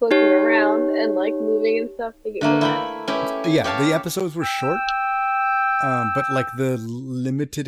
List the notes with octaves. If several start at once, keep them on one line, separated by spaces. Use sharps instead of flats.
D#4 G4 C#5
D3 A3 A#3
E4 G5 B5
C#4 E4 G4
G#5
G4 C#5 F5 A5
G5 E6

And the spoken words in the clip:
looking around and like moving and stuff, they give me a headache. Yeah. The episodes were short, um, but like the limited